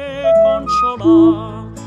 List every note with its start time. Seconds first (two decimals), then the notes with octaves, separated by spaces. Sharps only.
0.23 E5
0.66 D#6
1.04 E4